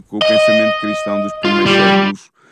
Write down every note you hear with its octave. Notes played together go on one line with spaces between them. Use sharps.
D#5
F4
G3